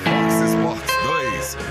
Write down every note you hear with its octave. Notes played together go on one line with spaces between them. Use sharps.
E3 A3
C5